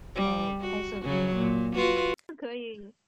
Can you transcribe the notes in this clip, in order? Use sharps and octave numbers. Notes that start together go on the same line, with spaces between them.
G3
F#4
C#3 F#3
A#2
F4 F#4 B4